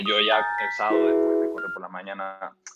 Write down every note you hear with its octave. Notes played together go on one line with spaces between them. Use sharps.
D#6
G#5 A#5 F6 G6 A6
B6
E4 F#4 G#4 B4 E5
F6